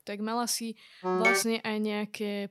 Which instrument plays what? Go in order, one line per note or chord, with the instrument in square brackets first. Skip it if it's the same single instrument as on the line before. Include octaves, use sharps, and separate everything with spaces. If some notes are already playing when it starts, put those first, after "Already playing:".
[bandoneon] F#3
[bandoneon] G4 D5 [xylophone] C#7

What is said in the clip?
tak mala si vlastne aj nejaké